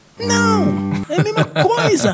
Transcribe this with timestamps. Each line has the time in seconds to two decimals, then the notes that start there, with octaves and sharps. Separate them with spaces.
0.21 G2